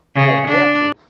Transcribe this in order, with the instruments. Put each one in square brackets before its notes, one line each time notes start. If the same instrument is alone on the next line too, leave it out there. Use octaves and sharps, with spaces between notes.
[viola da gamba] C#3
D4